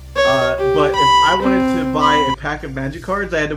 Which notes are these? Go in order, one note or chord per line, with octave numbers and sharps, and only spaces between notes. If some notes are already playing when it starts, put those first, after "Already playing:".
C#5
G4
B5
C4
B5